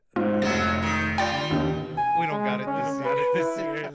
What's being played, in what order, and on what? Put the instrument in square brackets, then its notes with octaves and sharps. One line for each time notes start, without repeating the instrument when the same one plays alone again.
[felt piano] G#2 C4 [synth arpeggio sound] F4
[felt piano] F1 [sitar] F3 F#3 [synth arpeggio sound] A6
[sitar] D#3
[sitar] G3 F4 [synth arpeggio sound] D5 G5
[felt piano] D#2 D#3 D#4
[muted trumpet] G#5
G#3
C#4
B4
E4